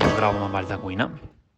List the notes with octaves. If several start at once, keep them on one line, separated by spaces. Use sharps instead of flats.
E3 A3 D#4 G4 C#5